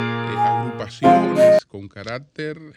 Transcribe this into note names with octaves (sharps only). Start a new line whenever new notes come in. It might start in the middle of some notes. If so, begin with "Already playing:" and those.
Already playing: A#2 A#3 G#4
G#5
C3 F3 G#3 C4 F4 F5
D#5